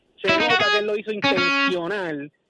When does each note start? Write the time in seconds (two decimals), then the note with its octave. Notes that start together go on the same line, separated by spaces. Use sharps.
0.29 E4
0.40 D#4
0.50 F#4
0.60 G#4
1.24 C#4
1.38 C#4